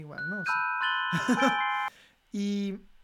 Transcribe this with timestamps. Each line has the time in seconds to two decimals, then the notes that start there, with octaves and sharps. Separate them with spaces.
0.18 F#6
0.46 A5 B5 E6 F#6 G6 D#7
0.81 C6 F#6 A6 F#7 G7
1.37 G#5 E6 G6 A6 D7 G7
1.59 C6 C7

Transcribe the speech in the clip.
igual, ¿no? O sea. y